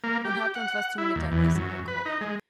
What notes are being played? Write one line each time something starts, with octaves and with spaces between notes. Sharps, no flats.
A#3
G4
F#5
E4
D#2
E2
F#2
B4
D#4
G#3